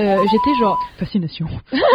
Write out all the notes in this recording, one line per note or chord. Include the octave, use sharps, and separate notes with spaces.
G5
C6
A5
B5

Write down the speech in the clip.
Euh, J'étais genre Fascination.